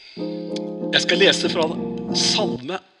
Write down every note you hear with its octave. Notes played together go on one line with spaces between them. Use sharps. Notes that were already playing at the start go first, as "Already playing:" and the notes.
F3 G#3 D#4 C5
F3 G#3 D#4 C5
F3 G#3 D#4 C5
F3 G#3 D#4 C5
C2 A#2 F3 A#3
C2 A#2 F3 A#3
C2 A#2 F3 A#3
F3 A#3